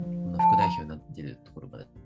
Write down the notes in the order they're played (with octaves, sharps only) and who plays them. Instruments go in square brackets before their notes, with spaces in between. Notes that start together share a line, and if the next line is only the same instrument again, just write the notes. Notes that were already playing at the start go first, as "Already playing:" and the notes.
Already playing: [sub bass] F3
[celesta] A5
A#5